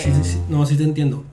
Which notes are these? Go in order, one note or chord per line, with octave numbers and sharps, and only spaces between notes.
F2